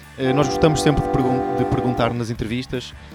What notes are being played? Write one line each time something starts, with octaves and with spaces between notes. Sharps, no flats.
G2 B3 F4 G4